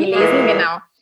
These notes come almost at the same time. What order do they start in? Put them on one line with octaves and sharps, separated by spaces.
A#3 G#3 A#2 E3